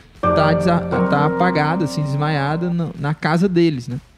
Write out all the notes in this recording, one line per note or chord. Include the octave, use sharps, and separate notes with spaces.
F1 F#4 D5 G6
F#3 C4 F#4 A#4